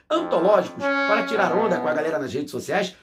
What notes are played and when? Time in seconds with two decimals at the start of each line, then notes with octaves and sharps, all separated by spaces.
0.16 F2
0.82 C#4
1.34 B2